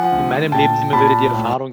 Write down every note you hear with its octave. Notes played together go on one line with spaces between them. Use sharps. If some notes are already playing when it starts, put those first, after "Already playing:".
Already playing: F3 F#5 G#5
D2
A#2 G5 A5
A#2 A5 B5
A2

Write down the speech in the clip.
in meinem Leben immer wieder die Erfahrung